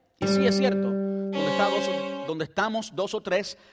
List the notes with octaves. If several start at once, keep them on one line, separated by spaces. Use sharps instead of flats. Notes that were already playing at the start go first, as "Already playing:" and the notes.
G3
C#4 C5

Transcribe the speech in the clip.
Y sí es cierto, donde, está dos, donde estamos dos o tres,